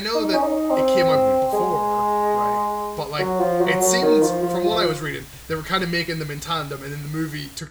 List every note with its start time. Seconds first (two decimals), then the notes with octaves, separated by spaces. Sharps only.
0.15 D#4
0.34 C#4
0.42 D#4
0.70 C4
1.53 G#3
3.19 F#3
3.40 F3
3.60 F#3
3.81 F#3
4.02 D#3
4.22 F3
4.43 F3
4.64 F3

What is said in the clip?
know that it came out Mm-hmm. before, right? But like it seems from what I was reading, they were kind of making them in tandem, and then the movie took